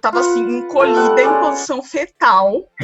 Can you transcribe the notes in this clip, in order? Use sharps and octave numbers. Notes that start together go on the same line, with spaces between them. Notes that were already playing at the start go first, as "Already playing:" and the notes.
F4 B4 F#5
A3 F4 A4 F5
G3 B3 F#5
G#3 C#4 D5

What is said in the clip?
tava, assim, encolhida em posição fetal.